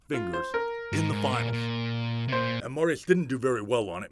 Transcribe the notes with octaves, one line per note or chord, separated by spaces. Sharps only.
F4
C5
A#4
G#2
G#2
A#2
A#2
C3
A#2 C5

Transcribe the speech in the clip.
Fingers in the finals. And Mariusz didn't do very well on it.